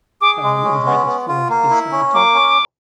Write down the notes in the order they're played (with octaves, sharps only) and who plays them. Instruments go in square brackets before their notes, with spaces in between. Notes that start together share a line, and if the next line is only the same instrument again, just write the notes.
[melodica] G#4 [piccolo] D6
[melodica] G#3
C#4
B3
B3
F4
A#3
E4
C#4
[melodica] A#3 [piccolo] D6
[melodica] C#4